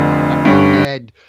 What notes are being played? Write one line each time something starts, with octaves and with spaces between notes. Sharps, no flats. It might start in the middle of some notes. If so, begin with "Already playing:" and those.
Already playing: F1 F2 D3
G2 D3 G3 C#4